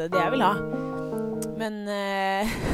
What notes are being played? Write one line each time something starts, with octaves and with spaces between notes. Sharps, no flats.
D#3 C#6 F6
A3
D#3
C4
D#3
A3
D#3